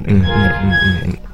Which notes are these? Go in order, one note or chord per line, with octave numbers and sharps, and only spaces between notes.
A#3 F4 G#4 G#6
G#6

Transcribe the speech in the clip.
嗯嗯嗯嗯嗯，